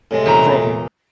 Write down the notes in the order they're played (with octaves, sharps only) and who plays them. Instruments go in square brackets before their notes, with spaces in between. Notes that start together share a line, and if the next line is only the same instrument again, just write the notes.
[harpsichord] A2 C3 G#3
[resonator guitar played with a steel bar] E2 A#2 A#5